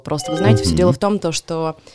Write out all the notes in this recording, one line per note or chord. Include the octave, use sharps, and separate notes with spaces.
D#4 G4 C5 F#5 G5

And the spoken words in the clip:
Просто, вы знаете, все Мгм. дело в том, то, что